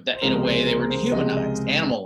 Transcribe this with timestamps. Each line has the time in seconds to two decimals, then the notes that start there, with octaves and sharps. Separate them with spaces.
0.14 C5
0.22 C#2 C3 F3 G#3 A#4
0.44 C5
0.67 A#4
0.79 A#4
0.90 C5
1.11 C#2 C3 F3 G#3 D#5
1.37 D#5